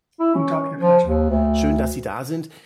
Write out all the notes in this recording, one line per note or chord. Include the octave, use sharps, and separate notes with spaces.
E4
C#4
F3
D#2
D2